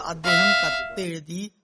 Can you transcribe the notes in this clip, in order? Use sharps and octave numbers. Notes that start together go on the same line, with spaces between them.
E5 F5